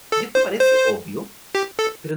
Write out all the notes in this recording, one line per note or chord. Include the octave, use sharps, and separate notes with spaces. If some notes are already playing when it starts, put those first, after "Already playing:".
A4
C5
C5
G4
A4